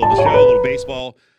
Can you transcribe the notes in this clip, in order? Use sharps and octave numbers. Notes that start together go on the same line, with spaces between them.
A5
G4
C#5
A#5
B4